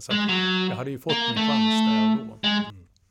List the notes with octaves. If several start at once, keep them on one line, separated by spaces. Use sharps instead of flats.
G#3
F#3
A#3
A3
G#3